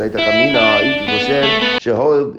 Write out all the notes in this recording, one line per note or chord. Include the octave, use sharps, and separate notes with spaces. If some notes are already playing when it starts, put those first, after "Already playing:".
E4
D4
B3
A3
B3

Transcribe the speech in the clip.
היית חמינא, הייתי חושב שהול